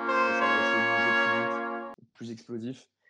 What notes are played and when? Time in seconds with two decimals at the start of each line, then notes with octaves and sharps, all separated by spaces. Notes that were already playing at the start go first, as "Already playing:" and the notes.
Already playing: A#3 C#4 F4
0.08 C5
0.41 C#5